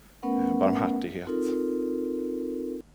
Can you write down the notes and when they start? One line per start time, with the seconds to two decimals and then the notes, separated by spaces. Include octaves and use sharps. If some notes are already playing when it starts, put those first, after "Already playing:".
0.22 A3 B3 C#4 A#4 B4 F#5
1.27 C4 D#4 F4 A4 A#4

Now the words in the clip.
eh, barmhärtighet.